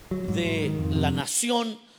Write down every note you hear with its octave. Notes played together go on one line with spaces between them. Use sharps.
F#3
G#2
G#2
D#3
F2
C3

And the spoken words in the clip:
de la nación,